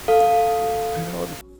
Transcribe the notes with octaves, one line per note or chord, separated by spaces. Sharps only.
A4 F5